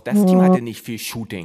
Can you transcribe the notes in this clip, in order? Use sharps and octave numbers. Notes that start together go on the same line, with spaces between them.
G#3
F#3